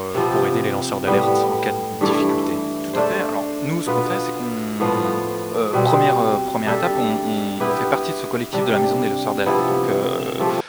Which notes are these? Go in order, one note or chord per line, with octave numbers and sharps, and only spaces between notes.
C3 F3 B3
A2 G3 B3
G2 E3 A3
A3 D4 A4 C5
B2 B3 F4 B4
A2 F3 B3 F4
B2 G3 C4
G3 D4 A4 E5
B3 E4 G4 B4
C3 G3 D4
C3 F3 B3 E4
C3 F3 A3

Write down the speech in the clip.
euh, pour aider les lanceurs d'alerte en cas de difficulté? Tout à fait. Alors, nous, ce qu'on fait, c'est qu'on euh, première, euh, première étape, on, fait partie de ce collectif de la maison des lanceurs d'alerte. Donc, euh,